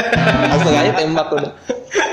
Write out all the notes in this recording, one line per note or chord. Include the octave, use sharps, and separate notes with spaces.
C3 E3
B3 D4
B2 E3
B3 D4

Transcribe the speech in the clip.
Langsung aja tembak udah.